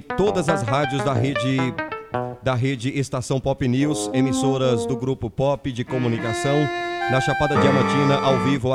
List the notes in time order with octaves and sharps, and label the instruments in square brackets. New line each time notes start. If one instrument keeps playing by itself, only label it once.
[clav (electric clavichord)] B3
G2
G3
C#4
G5
G#3
A#1
D5
E3
D#4
A4
B2
[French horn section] G#2
C4
A#3
[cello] D#3
F4
[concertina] G5
[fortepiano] G#2 A#4 D#6 [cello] G3 C#4 [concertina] A4 D6
[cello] F#3 B3